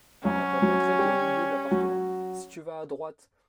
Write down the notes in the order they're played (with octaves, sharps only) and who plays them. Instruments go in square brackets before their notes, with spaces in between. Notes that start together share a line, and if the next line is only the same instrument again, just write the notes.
[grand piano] F#3 F#4 [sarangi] C#4
[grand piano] F#3 F#4
G3 G4
F#3 F#4